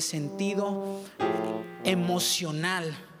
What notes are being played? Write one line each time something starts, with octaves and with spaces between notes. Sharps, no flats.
G3
A2 F3 G4 G#4
A#2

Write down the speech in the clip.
sentido emocional